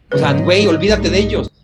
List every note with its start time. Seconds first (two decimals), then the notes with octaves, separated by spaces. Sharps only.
0.12 G#1 G#2 F3 F#3 B4 D#5
0.88 B1 G#2 G3 A3 D#4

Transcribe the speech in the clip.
O sea, güey, olvídate de ellos.